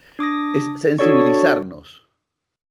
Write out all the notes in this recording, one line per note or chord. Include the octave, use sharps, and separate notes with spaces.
D4 D6 D#6 A#6
D4 F#4 A4 C#5 D5 C#6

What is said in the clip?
es sensibilizarnos.